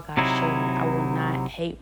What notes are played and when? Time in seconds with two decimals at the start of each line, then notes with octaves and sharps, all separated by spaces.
0.17 C3 F#3 D#4 E4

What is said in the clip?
God's children. I will not hate